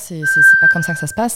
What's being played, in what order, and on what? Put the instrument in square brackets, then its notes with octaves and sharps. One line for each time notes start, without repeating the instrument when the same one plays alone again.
[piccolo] G6